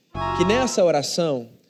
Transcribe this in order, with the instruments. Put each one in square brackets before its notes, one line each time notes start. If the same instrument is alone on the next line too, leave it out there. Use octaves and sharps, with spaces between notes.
[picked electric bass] F#1 [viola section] F4 F#4 E5 [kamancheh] G#5 A#5 [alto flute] C#6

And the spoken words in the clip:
que nessa oração